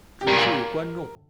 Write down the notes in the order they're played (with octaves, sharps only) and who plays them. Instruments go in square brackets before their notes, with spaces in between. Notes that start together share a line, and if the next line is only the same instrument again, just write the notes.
[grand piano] G4
[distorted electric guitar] G2 [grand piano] A#4
[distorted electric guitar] A#2